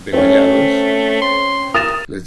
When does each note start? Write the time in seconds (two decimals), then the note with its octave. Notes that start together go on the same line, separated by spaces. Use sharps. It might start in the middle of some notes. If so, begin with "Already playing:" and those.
0.13 A3 C4 C#4
1.22 C6
1.74 A#4 D#6 A6 E7